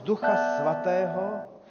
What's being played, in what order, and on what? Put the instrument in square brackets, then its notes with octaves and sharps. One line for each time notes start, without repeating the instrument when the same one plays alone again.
[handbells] B3 D5 E5 A5 F#6 G6